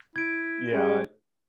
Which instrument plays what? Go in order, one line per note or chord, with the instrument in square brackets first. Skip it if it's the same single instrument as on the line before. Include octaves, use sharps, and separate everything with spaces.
[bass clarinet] E4 [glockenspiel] G#6 D7
[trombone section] G3 G#3 [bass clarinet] C#4